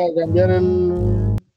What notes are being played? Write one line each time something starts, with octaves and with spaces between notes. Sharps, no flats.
F2 G#2
G#3
G#1